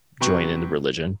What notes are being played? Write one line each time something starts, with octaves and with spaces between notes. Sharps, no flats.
C3 F#3 B4 G5 C#6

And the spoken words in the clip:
join in the religion.